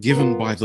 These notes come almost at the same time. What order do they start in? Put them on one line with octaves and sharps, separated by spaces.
A#4 B3 F4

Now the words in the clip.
given by the